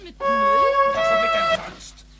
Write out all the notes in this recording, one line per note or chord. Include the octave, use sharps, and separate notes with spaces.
C#5
E5